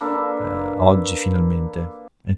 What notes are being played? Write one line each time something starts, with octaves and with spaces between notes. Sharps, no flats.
A#3 D4 A4 B4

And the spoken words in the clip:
Eh, oggi finalmente è